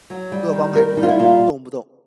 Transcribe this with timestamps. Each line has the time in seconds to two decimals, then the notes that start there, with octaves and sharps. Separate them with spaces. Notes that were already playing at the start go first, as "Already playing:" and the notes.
0.10 F#3
0.32 G3
0.53 D#3
0.75 G3 A#4
0.97 G3 D#4
1.03 F4
1.09 E4
1.19 A#2 F4